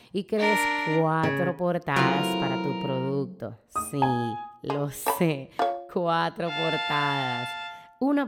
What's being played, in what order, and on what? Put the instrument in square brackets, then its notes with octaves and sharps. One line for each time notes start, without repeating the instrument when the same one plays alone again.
[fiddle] D4 A#4
[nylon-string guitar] C#3
[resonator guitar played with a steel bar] C#3 F4 F#4 [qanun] E3 A3 C4 [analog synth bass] F#3 [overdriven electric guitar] A#4
[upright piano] D#6
G#5
[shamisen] G#3
C#5 A5 B5
F4 C#5
[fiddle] F5 A5